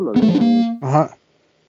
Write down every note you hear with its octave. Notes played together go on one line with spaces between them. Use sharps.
B3
A3
F3
D4
A#3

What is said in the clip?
Lo de, Ajá,